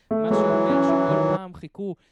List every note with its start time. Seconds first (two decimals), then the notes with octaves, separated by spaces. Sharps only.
0.11 A3
0.30 E3 F#3 G#3
0.50 E4
0.70 C#4
0.88 E4
1.08 D#3